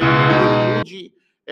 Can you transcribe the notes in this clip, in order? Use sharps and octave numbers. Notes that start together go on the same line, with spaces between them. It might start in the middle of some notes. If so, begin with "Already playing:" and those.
Already playing: C#2 B2 G#3 B3 E4
B2 G#3 D#4